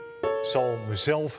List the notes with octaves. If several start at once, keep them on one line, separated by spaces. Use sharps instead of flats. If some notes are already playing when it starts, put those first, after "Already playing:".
Already playing: A#4
A4 C#5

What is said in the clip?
zal mezelf